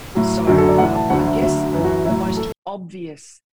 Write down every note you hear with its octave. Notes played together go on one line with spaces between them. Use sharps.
A2 F#3
F#2 D3 F#3 F#4
A4
D5
A2 E3 F#5
A5
D2 D3 F#3 F#5
E5
D2 D3 F#3 E5
F#2 B4
E3
F#4
A2 F#3 E4
A4